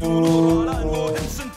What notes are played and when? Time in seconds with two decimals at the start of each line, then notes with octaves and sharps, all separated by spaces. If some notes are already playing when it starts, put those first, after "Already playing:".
Already playing: E3
0.81 D#3